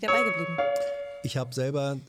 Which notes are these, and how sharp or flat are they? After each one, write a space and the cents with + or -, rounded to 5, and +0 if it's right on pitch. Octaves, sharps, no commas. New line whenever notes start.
C#5 +10 E6 -40
C#5 +45 F5 +0